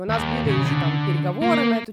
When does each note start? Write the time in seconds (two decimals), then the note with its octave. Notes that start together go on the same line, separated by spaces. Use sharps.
0.09 D#2
0.46 C#3
0.66 D3
1.42 A#3